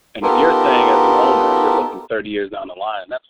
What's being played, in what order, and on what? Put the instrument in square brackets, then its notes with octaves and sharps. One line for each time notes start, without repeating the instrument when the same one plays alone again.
[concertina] B3 D#4 F4 G4 A4 A#4